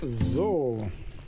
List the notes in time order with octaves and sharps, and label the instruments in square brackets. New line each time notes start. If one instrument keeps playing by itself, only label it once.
[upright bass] F2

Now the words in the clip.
So,